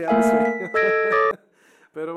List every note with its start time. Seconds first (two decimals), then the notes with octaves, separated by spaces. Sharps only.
0.08 A3 A#3 A#4 E5 F5 G#5
0.45 B6
0.74 A4 D#5 E6 G#6 A#6 D7
1.12 A4 C#5 D6 D#6 A6 A#6